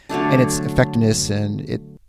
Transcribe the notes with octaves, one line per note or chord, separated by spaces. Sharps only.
D3 F#3 A3 D4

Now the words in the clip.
and its effectiveness, and it